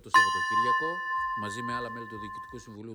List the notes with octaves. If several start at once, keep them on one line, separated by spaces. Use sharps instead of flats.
C6 A6